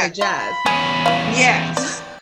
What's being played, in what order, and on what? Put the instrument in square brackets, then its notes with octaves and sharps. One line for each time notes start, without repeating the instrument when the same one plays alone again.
[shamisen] F4 [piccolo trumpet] B5
[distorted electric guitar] E2 C#4 [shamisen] G#4
[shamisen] E3 F5
[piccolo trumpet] G5
[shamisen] D5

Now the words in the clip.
side of jazz. Yes.